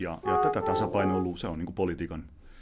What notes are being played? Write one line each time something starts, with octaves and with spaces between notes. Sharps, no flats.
F#4 G#4
F#2 D3 F3 G4 A4
F#4 G#4